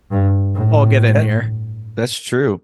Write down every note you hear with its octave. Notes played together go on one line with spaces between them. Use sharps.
G2
A2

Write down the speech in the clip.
I'll get in that, here. That's true.